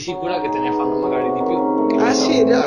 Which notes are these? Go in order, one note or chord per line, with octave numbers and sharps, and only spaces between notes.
F#3
D#4
G#4
B3
C3
F#3
C3
D#3
C#3
A3
C4
E3
A2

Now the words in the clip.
sicura che te ne fanno magari di più. Ah, so, sì, dai,